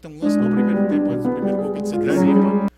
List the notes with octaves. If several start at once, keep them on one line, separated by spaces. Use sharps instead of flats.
G#3 D4
B2
B3
G3
D4
B2
B3
G3
G#4
G#3
F4
C#4
F#3
G3 G#4
G#3